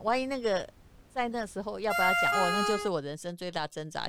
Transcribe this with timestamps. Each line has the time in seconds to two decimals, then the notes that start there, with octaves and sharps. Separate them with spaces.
1.90 F5
2.32 G#4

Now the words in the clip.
万一那个在那时候要不要讲？哇，那就是我人生最大挣扎。